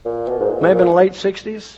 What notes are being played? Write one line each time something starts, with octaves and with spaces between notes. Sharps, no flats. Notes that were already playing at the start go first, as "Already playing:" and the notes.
A#2
B2
G#2
A#2
G#2
A#2